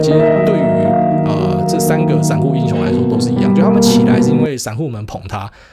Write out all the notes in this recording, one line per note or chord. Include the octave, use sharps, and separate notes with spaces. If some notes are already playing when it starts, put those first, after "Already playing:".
Already playing: D#3 A#3 A#4 D#5
D#3 D#5
E5
D#5
F#3 E5
A#3 E5
D#3 F5
D#3
F#3
A#3
D#3
D#3
F#3
A#3
B2
B2
G3
A#3
B2
B2